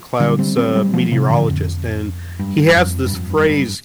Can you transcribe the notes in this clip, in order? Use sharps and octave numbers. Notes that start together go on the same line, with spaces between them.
D3 G3
G3 C4
G3 C4
G3 C4
F3 A3
C3 F3
A2 D3
F2
G2
F2
G2
F2
G2
G2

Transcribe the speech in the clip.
Cloud's uh, meteorologist, and he has this phrase